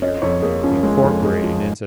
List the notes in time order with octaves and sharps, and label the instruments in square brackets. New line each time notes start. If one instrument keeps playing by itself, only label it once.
[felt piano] C#4 [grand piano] D#5
[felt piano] F2 [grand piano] C#5
[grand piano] A#3 [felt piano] G#4
[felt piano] F3 [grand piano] C#4
[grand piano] G#3 [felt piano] C#4
[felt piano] F2
[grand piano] G#3 [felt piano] G#4
[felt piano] F3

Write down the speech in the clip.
you're incorporating into